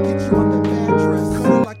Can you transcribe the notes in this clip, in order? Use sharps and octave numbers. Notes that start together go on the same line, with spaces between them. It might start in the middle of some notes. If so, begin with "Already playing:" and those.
Already playing: G2 G3 C#4
G2 D#3 G#3 D#4
G2 D#3 G#3 D#4 A#4
C3 G3 A#3 C5